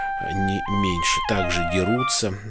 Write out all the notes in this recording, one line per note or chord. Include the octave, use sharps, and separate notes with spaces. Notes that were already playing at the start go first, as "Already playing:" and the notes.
Already playing: G5
C6
C6
G#5
F5
D#5
F5
D#5
F5
D6